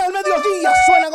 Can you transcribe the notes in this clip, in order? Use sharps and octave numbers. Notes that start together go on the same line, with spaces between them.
D5
F#5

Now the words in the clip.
del mediodía suenan